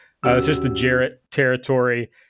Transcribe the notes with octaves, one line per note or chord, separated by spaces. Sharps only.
D#2 C#4 F#4 G4 E6